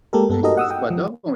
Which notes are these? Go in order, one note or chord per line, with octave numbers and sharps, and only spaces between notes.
G#3 A#3 G4 A4 A#4
G2 B3 A4
D#4 F#4 G4 A4 A#4 D#5
F#5 D#6 E6
G5
F3